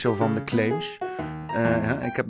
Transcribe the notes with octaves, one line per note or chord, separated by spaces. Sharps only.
G4
C#3
B3
G#4
F#4
D#2
A#5
E2
G5